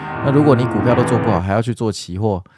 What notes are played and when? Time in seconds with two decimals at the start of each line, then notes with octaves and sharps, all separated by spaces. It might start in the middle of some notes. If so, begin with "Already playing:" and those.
Already playing: E2 C3 D#3 G#3
0.15 A2
0.39 A#2
0.63 A2
0.79 G#2
0.86 E1 E2 A2 C3 E3 G#3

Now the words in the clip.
那如果你股票都做不好，还要去做期货，